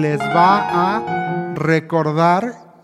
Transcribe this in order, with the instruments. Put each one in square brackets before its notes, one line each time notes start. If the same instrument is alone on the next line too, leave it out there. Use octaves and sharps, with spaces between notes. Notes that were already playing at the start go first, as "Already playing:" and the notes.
Already playing: [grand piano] G#5
[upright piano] G#3
[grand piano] F5
[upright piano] D#3 [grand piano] F#5
[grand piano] G#5
[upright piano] D#3
[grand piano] A#5
[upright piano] F4 [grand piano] G#5
[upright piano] A#3
[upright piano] F3 [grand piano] F#5
[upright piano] F3